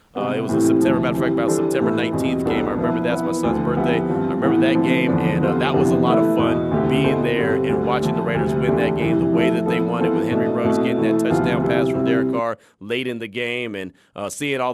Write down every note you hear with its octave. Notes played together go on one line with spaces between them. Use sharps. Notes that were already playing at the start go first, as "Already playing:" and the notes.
C3 G3 B3
A2 E3 G3 C4
D2 C3 F3
E3 G3 C4
E3 G3 D4 A4 C5
A2 E3 A3 E4 B4
E2 B2 G3 C4
C2 B2 B3 D4 A4
F3 B3 E4 B4
E3 B3 E4 B4
D2 D3 F3
F3 B3 E4 G4
G2 F3 C4 F4
A2 E3 B3
D3 F3 A3 C4
E2 D3 F3 B3 D4
D3 G3 B3 F4 C5
F2 C3 E3 B3 D4
E3 A3 E4 B4
E2 B2 B3
D2 D3 A3 E4 G4
B2 B3 E4 A4 C5
G2 D3 G3 C4
D2 D3 G3 D4
D3 F3 A3
D2 C3 G3
E2 D3 A3 D4 G4
F2 C3 E3 G3
F3 A3 E4
F3 B3 E4 A4
E3 B3 F4 A4 C5
B2 A3 D4
B2 A3 C4 E4
E3 A3 E4
D2 C3 F3 B3 F4
C3 G3 C4 E4
C3 G3 C4 E4